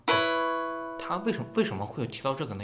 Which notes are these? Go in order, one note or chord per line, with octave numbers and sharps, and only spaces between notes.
E4 B4 C#5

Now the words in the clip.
对他为什么为什么会有提到这个呢？